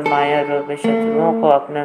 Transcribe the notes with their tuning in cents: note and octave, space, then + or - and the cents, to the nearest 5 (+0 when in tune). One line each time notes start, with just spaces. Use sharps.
A4 +0
A3 +45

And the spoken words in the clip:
माया रूप शत्रुओं को अपना